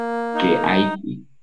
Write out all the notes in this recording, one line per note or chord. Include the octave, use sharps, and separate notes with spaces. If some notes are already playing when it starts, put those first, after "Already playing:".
Already playing: A#3
D#4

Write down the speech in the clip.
que hay,